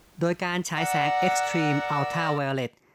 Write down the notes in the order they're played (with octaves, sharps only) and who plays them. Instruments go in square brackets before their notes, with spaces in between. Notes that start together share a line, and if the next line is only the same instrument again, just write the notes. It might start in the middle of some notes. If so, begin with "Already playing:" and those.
[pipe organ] A#4 D5 E6 [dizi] F#5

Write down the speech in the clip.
โดยการฉายแสง Extreme Ultra Violet